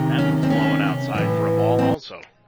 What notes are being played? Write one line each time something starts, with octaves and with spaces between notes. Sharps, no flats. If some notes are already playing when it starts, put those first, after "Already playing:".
Already playing: C3 D#3
C#4
C4
C#4
A2 E3
C4